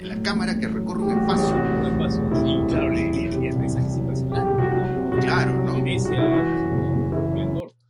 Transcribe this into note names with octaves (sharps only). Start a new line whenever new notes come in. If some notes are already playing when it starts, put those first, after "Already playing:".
Already playing: F#3
A2
A1
A1
F#3
A2
G4
A1 F#4
G4
A1
G4
C3 F#4
D2
E1
E1
C3 E4
D2
E1 E4
E1
F#3
C3
C2
C2
F#3
C3
C2 G4
G4
C2
F#4
F#3 F#4
C3
C2 F#4
C2
F#3
C3
C2
F#4
C2
E4
E3 F#4
F#2
F#1
F#1
E3 E4
F#2